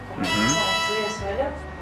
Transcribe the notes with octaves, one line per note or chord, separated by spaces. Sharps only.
E5 B5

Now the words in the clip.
Como uh un estudio de suelo,